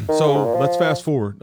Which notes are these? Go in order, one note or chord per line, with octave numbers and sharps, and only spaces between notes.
D#3
C#3
G#2
A#2
F3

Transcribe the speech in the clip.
So let's fast forward.